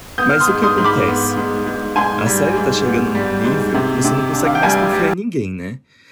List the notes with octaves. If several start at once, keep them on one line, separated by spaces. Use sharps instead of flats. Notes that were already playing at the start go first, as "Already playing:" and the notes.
B3 D#6 G6
F6
C6 D#6
G#2
C6 D#6
G#2
B5 D6
B3
G#2
G#2
G#2 G#5 C6
G3
G#2
B3
G3
G#2
C3
C3
D4
F5
G5
G3 F5 G#5
G3